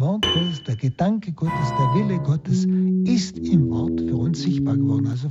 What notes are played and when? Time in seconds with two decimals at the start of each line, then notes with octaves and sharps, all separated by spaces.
0.23 F#7
1.47 C#2 B2 G#3 B5
2.47 F#3
3.36 E2
4.38 C#3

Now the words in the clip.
Wort Gottes, der Gedanke Gottes, der Wille Gottes ist im Wort für uns sichtbar geworden, also